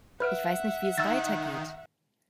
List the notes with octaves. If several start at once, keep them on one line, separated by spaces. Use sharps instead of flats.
B4 E5 F#5 F6 D7
D#3 E6 G#6 A6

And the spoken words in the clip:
ich weiß nicht, wie es weitergeht.